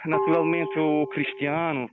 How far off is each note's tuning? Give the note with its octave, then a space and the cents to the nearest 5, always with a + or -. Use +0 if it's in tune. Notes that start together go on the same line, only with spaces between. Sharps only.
G4 +0 G#5 +35 C6 +10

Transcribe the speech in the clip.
naturalmente o Cristiano